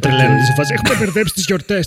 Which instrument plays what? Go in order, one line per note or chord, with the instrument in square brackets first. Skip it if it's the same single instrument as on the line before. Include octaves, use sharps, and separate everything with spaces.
[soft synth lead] C#3 [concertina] G#5
[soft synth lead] A2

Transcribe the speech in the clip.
τρελαίνονται σε φάση. Έχουμε μπερδέψει τις γιορτές.